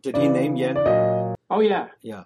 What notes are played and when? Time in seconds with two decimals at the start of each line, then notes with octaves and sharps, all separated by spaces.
0.14 C#3 E3 D5
0.76 D5
0.86 A#2 F#3 D#5